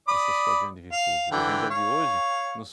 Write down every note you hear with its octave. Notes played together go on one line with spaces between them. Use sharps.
D5 B5 D#6
F5
D3 E3 G5
C#5 F5